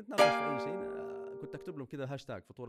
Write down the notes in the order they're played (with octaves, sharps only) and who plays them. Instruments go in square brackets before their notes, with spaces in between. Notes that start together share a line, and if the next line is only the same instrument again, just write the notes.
[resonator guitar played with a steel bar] A#3 G4 D5 F5 F#5 G#5